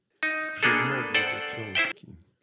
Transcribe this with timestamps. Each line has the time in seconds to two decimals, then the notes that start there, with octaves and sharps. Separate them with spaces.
0.23 D#4
0.63 A#3 B3 D4 G#4 A4
1.14 A4 C5 D5 F#5 G5
1.75 E4 C5 E5 G5